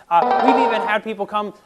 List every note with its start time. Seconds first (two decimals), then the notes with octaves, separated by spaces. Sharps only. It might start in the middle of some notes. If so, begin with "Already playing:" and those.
0.22 B3
0.31 G4
0.39 F4
0.48 A#4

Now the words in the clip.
Uh, we've even had people come.